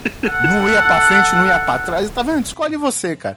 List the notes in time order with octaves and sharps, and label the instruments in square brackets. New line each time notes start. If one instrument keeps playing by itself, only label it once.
[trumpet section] A4 F#5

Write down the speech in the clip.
não ia pra frente, não ia pra trás. Tá vendo? Escolhe você, cara.